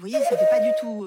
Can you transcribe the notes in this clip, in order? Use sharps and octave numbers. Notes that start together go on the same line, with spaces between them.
D#5
C#5
F5
B4
D#5